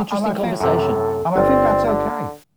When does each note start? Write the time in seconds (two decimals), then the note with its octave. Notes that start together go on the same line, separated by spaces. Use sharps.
0.19 A2
0.61 F#2 C3 A4
1.36 G1 C4 D5
1.86 D3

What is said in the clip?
interesting think- conversation. and I think that's okay.